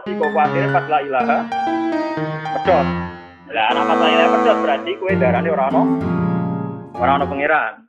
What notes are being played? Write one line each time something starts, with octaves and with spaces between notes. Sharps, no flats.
G#3
A6
C#3
F#6
A#3
G5
E4
D#4
D#3
G5
F2
A2 B3
G2 D#3 F3 G4 A#4 D5
G3
E3 C4 C#4 G4 A4
A#2 C#3 F3 G3 G#3
F2 B2 F4 A#4 D5 G#5
F#4 G#4